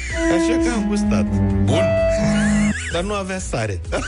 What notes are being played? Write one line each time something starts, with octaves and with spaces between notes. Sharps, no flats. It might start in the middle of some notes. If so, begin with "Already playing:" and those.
E4
G#3
G2
E5
D#3 G#3